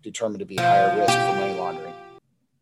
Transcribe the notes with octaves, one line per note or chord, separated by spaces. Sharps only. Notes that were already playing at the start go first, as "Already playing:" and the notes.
F3
G4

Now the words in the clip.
determined to be higher risk for money laundering.